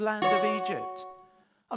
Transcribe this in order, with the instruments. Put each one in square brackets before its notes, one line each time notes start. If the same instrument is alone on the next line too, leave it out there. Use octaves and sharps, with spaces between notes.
[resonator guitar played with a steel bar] F#4 C#5